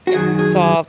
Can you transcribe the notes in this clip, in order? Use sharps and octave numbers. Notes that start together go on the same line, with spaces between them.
F#4
F#2 D#3 F#3 G#4
G#4